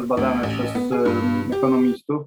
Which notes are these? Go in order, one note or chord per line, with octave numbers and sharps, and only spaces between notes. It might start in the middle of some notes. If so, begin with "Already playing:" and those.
D2
A1
B3
G#4
G2
G4